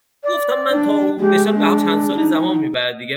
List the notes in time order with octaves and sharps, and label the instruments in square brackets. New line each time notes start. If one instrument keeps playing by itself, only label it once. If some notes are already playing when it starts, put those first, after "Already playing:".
[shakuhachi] D5
[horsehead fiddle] D4
[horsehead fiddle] G#3 [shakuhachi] G4
[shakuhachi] D4
[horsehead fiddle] D#4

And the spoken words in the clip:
گفتم من تا اون بشم به چند سالی زمان می‌بره دیگه.